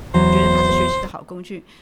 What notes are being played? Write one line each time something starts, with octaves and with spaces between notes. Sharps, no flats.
E2 F#3 C5